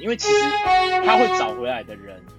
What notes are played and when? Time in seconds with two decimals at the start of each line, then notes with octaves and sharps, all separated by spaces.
0.25 G#4
0.66 F#4
1.05 F#4